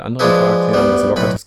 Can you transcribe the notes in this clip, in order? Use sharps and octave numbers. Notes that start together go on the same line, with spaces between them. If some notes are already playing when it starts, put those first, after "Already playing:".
F3 G#3 D4 G#4 B4 E5
D2 G3 B3
B1 A2 B4 B5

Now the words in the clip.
anderen Charakteren. Das lockert das